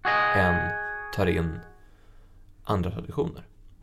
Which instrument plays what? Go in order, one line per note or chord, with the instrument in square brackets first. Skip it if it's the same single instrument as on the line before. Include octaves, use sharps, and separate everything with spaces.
[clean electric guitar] F#4 G#4 D#5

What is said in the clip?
än tar in andra traditioner.